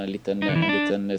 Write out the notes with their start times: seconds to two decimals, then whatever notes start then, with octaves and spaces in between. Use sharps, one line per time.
0.42 D#4
0.49 D3
0.56 E3
0.62 E4
0.69 D4